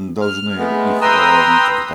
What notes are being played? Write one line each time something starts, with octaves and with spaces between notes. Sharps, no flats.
F6
G#3 A3 B3
B4 G5 A#5 C6 D#6 E6